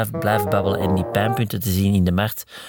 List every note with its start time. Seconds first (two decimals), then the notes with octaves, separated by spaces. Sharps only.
0.14 E3
0.31 G#4
0.46 D#3
0.63 E2
0.79 D#2
0.98 A#2
1.12 A#2
1.24 G4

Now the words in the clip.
blijven, babbelen en die pijnpunten te zien in de markt,